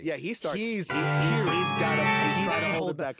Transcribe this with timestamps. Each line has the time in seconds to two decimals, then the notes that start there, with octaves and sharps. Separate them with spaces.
0.90 G2 D3 G4 B4 F5
1.47 G#2 C#3 F#3 G#3 G#5 D6
1.76 F#4 G4 A4
2.05 A5
2.48 C3 D#4 D5